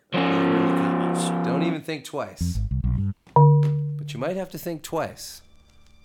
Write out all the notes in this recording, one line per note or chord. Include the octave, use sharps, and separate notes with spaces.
F3 C#4
F2
G#1
C2
B1
G2
D3